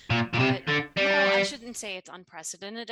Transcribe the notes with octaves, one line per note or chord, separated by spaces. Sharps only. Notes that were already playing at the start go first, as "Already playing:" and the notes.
A#2
A#2
C3
D3
G3